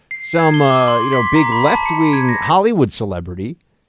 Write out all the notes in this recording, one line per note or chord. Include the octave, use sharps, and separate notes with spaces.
C7
G#6
G7
D6
C6
B6
A#5
B5
A5
C#7
G#6
A#6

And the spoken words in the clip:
some, uh, you know, big left wing Hollywood celebrity.